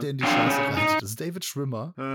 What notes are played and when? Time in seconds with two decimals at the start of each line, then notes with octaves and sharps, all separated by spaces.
0.23 F#3 C4 D4 F5
0.46 C#3
0.77 D#4